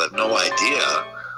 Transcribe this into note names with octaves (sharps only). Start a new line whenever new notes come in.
C#4 F#4 G4 D5 D#5
A3 C6 C#6 A6